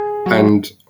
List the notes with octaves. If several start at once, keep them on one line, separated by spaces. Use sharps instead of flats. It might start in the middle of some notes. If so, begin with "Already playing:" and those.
Already playing: G#4
F#3 F#4